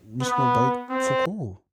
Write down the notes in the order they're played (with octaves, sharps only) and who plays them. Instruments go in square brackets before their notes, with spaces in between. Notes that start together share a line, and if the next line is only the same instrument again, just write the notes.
[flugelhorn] B3
C4